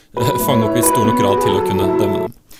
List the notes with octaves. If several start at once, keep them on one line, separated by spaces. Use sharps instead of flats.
F#3 B4
A2
C#5
E4
F#4 B4
B3
F#4
G#4
F#3 A4
F#3
E4
F#3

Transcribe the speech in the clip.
eh, fange opp i stor nok grad til å kunne dømme dem.